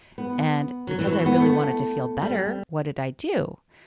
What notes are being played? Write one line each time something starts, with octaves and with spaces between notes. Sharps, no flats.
B3
F#3
E3
F#3
E3
B3
A3
G3